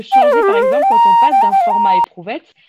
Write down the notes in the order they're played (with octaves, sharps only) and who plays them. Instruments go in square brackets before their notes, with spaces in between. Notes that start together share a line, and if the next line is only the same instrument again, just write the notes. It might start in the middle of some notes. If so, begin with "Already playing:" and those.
[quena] G5
D5
A#4
G4
A#4
C5
D5
G5
A#5
G5
A#5
G5
F5
A#5